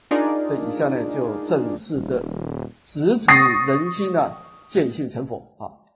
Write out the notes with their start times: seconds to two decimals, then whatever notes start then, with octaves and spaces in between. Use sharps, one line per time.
0.11 D4 D#4 F4 G#4 A#4 D5
1.94 D#1
3.28 C#6 D#6 A6 A#6 C7